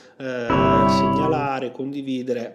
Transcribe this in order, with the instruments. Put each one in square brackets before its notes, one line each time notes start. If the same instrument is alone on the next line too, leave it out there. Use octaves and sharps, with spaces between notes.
[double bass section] G1 G3 [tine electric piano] C3 [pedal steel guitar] E4 C#5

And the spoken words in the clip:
eh, segnalare, condividere.